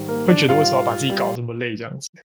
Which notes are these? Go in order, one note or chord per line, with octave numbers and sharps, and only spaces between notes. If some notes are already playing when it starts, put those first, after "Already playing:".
Already playing: G#2 D#3 G3
A#3 A#4
D4 D5
G#2 G3 F4 F5
G3